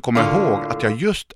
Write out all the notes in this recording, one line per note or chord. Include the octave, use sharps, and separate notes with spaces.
A2 D3 A#3 F4